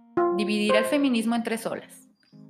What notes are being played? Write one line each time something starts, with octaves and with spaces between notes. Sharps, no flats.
F4
C5